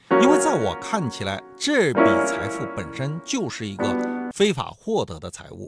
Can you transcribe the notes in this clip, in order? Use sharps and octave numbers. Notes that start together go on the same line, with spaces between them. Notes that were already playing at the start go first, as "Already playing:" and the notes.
F#3 A#3 C#4 F#4
G3 A#3 C#4 E4
G3 B3 D4 F#4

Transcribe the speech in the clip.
因为在我看起来，这笔财富本身就是一个非法获得的财物。